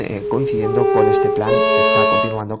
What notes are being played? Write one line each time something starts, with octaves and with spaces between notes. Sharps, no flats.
G#4
G4
A3 C#5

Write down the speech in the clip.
eh, coincidiendo con este plan se está continuando